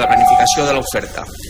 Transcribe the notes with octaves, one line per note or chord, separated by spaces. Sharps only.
F#5
G5
G#5
F#5
D6